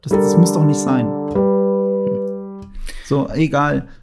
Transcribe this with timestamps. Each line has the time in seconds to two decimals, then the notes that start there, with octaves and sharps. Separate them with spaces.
0.11 D3 G3 A4 A#4
1.35 G3 B4